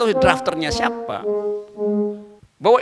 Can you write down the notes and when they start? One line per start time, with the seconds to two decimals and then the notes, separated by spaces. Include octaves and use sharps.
0.14 C4
0.68 A#3
1.23 G#3
1.76 G#3